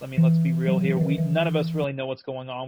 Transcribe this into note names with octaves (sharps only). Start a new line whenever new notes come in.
E3
F#3
E3
E3
D#3
E3